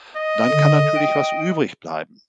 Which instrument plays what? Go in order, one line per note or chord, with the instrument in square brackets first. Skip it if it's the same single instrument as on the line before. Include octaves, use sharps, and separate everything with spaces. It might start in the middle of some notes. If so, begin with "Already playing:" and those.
[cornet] D#5
[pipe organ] D3
G5